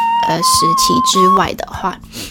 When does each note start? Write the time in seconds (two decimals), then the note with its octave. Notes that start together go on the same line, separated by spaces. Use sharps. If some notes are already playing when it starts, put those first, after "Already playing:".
Already playing: A#5
0.41 C6
0.59 C#6
0.77 C6
1.15 C#6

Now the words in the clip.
呃时期之外的话。